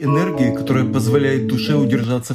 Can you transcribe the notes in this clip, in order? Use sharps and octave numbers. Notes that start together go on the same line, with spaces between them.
D4 E4 A4 D#5 B5 C#6
D#2 B2 C#4 C#5 E5 G#5
G#2 B2 A3 C4 D#4 B4
A4
A3 D4 G#4
G#3 C4 A#4 D5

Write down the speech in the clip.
энергией, которая позволяет душе удержаться